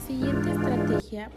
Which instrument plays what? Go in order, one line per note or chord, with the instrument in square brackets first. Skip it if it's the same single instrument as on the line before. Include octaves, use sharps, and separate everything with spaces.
[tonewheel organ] G#2 E3 G#3 D4 F4